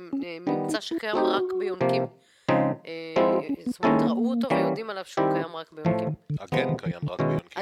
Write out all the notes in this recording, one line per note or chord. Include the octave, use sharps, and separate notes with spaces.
C#4
D#3 G3 B3 D4
D#4
E4
A3 C4 D#4 F#4 G4
C3 F3 A#3
C#3 F3 G#3 C4 D#4
F3 G#3 C4 E4 F#4
F#4
C#4
B3
D#3 G#3 A#3 C#4 E4 A4
E3 G3 A#3 C#4
D#3 G3 C4 E4 G4
A2 E3 F3 A3
D#3
D3
C3 D#3 F3 G#3 B3
D#3
E3
D3
B2 D#3 G#3 C#4 E4